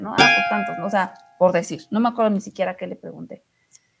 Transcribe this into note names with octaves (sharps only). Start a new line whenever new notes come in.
F5 G5 G#5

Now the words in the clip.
¿No? Ah, pues tantos, ¿no? O sea, por decir, no me acuerdo ni siquiera qué le pregunté.